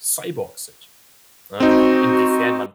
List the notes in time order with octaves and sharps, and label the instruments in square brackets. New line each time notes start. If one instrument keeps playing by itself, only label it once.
[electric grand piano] C4 D#4 [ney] F#4